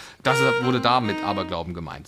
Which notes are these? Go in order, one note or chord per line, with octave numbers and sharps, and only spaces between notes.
A#4
C4
D#4